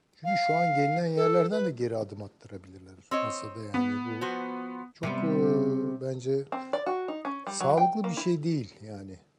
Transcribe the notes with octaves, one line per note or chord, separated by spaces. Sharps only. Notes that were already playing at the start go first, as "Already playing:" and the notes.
F5
A4
B4
C4 C#5 D#5
B3
F3 F#4 C5
C3 G3 B3
C4
D5
F#4
D#4
C#4
G3
F#3
G5
A#3
E4